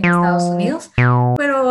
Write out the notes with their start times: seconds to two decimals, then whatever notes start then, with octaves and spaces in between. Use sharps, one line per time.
0.04 F3
0.98 B2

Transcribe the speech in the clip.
en Estados Unidos, pero